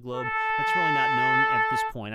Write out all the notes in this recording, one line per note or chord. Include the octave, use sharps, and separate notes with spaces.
A4